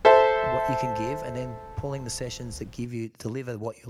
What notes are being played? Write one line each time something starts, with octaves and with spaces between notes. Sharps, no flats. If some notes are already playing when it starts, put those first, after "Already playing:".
A4 C5 E5